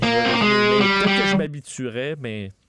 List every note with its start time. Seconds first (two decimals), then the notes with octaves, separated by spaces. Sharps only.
0.03 A#3
0.25 C4
0.33 A#3
0.42 G#3
0.81 G3
1.07 G3